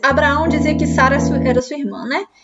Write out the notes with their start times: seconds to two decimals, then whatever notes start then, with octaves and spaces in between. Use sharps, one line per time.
0.10 E2
0.46 E3 A#3 C#4 E4
0.80 E2
1.16 E3 A#3 C#4 E4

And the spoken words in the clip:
Abraão dizia que Sara era sua irmã, né?